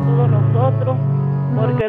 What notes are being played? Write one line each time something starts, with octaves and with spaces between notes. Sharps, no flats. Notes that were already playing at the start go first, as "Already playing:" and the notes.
Already playing: F#2 C#3
A2 A3
F#2 C#3
B2 B3